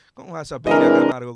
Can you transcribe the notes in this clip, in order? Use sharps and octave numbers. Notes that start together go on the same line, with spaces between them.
E3 G#3 C4 D4 A#4 D#5